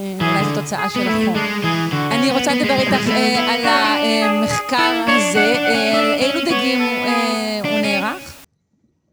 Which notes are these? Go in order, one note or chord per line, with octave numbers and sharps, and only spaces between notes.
E3 G#4
D3
G#4
B3
A3 E4
G#3 D4
E3 G#4
D3 F#4
C#4
B3
B3
G#3
G#3
G#3
A3 E4
B3 E4
D4 F#4
C#4
D4
G#4
G#4
E4 A4
D4 C#5
D4 F#5
D4
F#5
C#4
D4 E5
C#4
B3 C#5
A4
G#4
D4
C#4